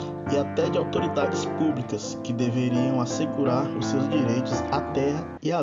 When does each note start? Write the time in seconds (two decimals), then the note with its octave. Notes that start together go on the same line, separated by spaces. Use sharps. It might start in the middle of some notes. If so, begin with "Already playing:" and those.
Already playing: G2 D3 F3 D4
0.26 G2
0.62 D3 F3
0.97 G2 F4 A4
1.21 G4 A#4
1.32 D3 F3
1.45 E4 G4
1.68 A2 D4 F4
2.03 E3 C4 E4
2.39 A2 C4
2.69 E4
2.75 E3 D4
3.10 A2 C4 E4
3.46 E3
3.82 A2
4.12 E3 C4
4.25 D4
4.39 E4
4.52 E2 D4 F4
4.76 D4 F4
4.88 D3 F3
5.00 C4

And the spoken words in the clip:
e até de autoridades públicas que deveriam assegurar os seus direitos à terra e à